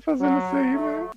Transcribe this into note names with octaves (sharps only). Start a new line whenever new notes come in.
F#3
A3